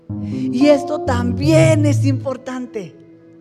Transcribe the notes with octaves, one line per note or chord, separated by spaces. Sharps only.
G#2
C3
F4
F#2
C#3
A2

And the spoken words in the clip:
Y esto también es importante.